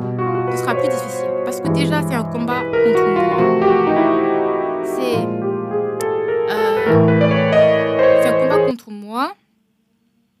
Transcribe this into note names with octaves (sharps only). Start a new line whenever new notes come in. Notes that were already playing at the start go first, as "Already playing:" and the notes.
Already playing: B2 G3
F#4
F4
F#4
B4
C#5
C5
G2 E3 G#3
B4
A#4
F#4
F4
F4
C3 F3 A3 F#4
G4
F#4
D#4
E4
A#2 F3 G#3 F4
G4
G#4
A4
A#4
A4
B4
A2 E3 A3 A#4
B4
D5
C#5
D#5
C5
C#5
C5
G#4